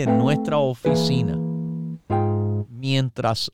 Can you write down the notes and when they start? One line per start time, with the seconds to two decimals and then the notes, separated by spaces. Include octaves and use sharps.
0.06 A3 C4 A4 B4 F5 G5
0.85 E3 A#3 G#4 B4
2.10 G#2 F4 G#4 G5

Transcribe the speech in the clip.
en nuestra oficina, mientras